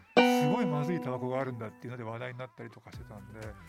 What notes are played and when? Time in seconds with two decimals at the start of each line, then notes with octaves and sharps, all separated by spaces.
0.17 B3 G5 A#5